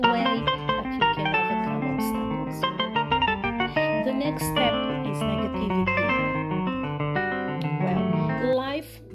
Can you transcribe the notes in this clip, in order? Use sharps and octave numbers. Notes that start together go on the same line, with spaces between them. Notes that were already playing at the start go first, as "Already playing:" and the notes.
F#3 A#4 A#5
C4
C5 C6
D3
C5 C6
D3
A3 C5 C6
C4
D#3 A#4 A#5
D#3
G5
F#3 A4 A5
A3
D3
C4
A3
C4
D#3
D#3
F#3 C5 C6
A3 C5 C6
D3 A#4 A#5
C4 A#4 A#5
A#5
G3 A4 A5
A#3 G4 G5
D3 F#4 F#5
D3 D#4 D#5
A3
C4
D#3
D#3
A3 D4 D5
C4
D3
D3
A3
C4
F#3
F#3
F#3 C5
D5
A#3
C4 C5
D#3
D#3
F#3
C4
D3
D3
G3 F#4
C4
D3
D3
F#3
A3
D#3
C4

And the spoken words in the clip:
way that you can overcome obstacles. The next step is negativity. Well, life